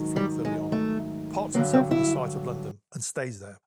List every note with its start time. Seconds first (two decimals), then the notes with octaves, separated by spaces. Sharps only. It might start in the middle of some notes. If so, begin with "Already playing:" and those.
Already playing: G#2 D#3 F#3
0.16 G3
0.45 G#3
0.72 A3
1.54 G2 D3 F#3 A#3
1.73 C4
1.91 E4